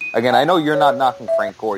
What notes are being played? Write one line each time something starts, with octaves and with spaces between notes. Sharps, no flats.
D#7
G5
C#5
E5